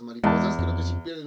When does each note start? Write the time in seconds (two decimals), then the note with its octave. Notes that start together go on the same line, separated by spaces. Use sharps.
0.24 E2 G#3 A5
0.59 F2